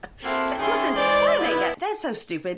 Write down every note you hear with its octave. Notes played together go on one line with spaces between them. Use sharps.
A#3 C4 E4 F#4 A4
D#3 C#4 E4 G#4 A4 C6
E3 G#3 C5 D5
B3 E4